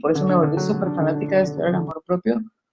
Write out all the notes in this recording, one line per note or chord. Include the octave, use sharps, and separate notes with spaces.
D3
D4
D3
F#3
F#3
D4
D3
D4
D4
D3
F#3
D3